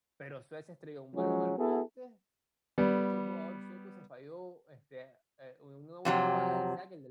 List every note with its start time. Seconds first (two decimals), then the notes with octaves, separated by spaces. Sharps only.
1.14 F3 F#3 G#3 C#4
1.58 B3 E4 F#4 G#4 A4
2.78 G3 B3
6.05 F2 C3 F#3